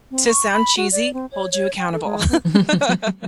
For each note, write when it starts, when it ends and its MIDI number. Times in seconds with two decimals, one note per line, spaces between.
0.11 0.26 60
0.28 0.47 85
0.51 0.74 83
0.77 0.88 66
0.92 1.12 74
1.14 1.26 60
1.32 1.52 73
1.52 1.70 73
1.78 1.92 79
1.92 2.00 69
2.04 2.22 56
2.29 2.37 59